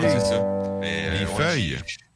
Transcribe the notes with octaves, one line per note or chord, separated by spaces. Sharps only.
G2 B3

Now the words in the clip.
Ouais, c'est ça. Mais, Les ouais, feuilles. j'ai-